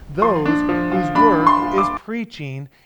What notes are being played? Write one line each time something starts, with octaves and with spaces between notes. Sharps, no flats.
F3 C6
D4
F3
F4
D4 B5
F4
C6
F4
D6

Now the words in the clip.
those whose work is preaching